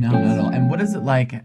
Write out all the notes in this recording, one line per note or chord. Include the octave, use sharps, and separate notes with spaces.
F3 A3 C#4 G5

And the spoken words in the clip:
No, not at all. And what is it like?